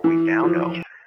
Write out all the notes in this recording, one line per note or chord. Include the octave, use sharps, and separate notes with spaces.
E3
F3